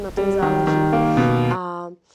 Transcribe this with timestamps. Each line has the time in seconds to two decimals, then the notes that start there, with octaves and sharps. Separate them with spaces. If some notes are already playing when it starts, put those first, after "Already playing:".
0.17 G3
0.43 D#3
0.67 D#3
0.92 A#3
1.17 B2